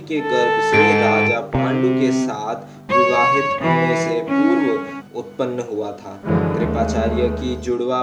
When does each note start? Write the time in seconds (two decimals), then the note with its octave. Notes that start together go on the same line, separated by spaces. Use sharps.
0.22 A4
0.74 G#2 D7
1.55 C3
2.91 C#5
3.63 E3
4.27 C#4
6.24 F#2 D3 E3 F3 G#3
6.57 D#2 G#3 A3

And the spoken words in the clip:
के गर्भ से राजा पांडु के साथ विवाहित होने से पूर्व उत्पन्न हुआ था। कृपाचार्य की जुड़वा